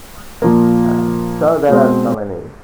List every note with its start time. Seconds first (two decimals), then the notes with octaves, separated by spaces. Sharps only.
0.42 A#2 F3 A#3
1.69 B2 G#3 C4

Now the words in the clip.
Uh, so there are so many